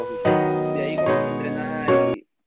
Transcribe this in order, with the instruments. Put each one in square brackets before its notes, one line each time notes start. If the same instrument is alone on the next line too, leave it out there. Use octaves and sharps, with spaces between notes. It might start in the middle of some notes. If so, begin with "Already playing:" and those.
Already playing: [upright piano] B4
[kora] D#3 F#3 B3 [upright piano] D#5
[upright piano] D#5
[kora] B2 G#3 B3 D#4 [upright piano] C#5
[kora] B2 A#3 C#4 F#4 [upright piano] C#5